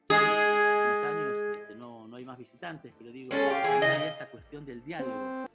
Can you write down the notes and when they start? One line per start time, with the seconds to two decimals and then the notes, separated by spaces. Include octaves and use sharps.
0.10 G#3 G#4
3.31 G#3 C#4 A4
3.47 G4 F5
3.64 E3 G#4
3.82 C#3 D#4 D#5
4.99 C4